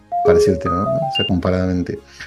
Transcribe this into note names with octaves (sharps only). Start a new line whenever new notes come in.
F5
G#4
C#5
D#6
E5
G5
F7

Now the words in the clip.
para decirte, ¿no? O sea, comparadamente.